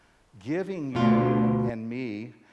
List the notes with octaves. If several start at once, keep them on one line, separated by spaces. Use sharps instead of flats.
D2 B2 D3 F4